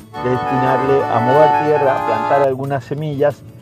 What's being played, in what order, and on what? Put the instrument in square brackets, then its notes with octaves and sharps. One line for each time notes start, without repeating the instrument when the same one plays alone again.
[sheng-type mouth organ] B3 D4 F#4 A4 C#6
C6
C#6
G#5
D5
D5
C5
D5
D4 F#4 A4 D5
E5
F#5
F#5
G#5
A5
G#5
D4 F4 G#4 G5
F5
F5
E5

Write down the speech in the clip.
destinarle a mover tierra, a plantar algunas semillas